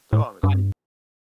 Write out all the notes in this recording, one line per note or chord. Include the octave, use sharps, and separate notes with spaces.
A2
G2